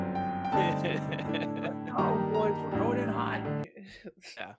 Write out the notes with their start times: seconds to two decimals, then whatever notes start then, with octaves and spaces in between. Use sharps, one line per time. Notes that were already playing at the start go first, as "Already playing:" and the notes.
Already playing: G1 F#2 F#3 C4
0.15 G5
0.45 G5
0.52 G2 D3 A3 C4 D#4 A5
1.25 A2 A3 D4
1.98 G2 D#3 G3 A#3 D#4 A#5
2.34 A#5
2.71 A1 A2 G3 D4
3.45 D3 A3